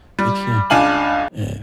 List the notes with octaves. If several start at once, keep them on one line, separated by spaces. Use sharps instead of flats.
G3
C#2 D4 F5 G#5 F#7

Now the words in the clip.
weet je. Uh,